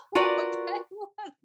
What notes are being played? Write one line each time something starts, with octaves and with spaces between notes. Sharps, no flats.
F4 F#4 A#4 B4 D5